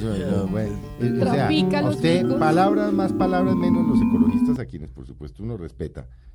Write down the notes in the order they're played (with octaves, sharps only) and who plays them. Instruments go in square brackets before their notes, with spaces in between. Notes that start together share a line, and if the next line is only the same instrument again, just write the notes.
[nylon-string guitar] F3
F#2
F3
D3
D3
[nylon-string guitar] A#3 [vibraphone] G4
[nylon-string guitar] F#3
D3
F#3
F#3
D3
[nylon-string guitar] A#2 [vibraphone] F#4
[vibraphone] E4
[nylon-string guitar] A#2
[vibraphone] D#4
[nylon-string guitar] A3 [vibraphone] D4
[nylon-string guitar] C#4
C#4
A#2
[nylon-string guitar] G#3 [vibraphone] C4
[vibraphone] C4
[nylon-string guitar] G2
[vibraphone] A#3
[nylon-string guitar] G#3 [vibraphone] A3
[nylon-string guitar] G2 [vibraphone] A#3
[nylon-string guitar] G2 [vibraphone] A#3
[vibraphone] B3
[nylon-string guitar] G#3
[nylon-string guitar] A#3 [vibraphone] B3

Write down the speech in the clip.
eh, lo- bueno, eh, o sea, a los usted, micos. palabras más, palabras menos, los ecologistas, a quienes por supuesto uno respeta,